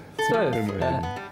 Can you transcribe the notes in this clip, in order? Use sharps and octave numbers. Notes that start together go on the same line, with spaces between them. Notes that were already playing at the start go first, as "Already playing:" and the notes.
A4
F3
F5
G#4
A5
B3
G3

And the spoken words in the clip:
Zwölf. Äh,